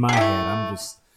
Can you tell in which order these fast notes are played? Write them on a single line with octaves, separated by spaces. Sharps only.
G#4 G4 E4 A3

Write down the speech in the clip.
my head, I'm just